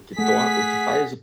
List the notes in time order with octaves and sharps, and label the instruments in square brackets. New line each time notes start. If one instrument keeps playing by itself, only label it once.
[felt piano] A3 [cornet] G#4 [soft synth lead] F#5 [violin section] B6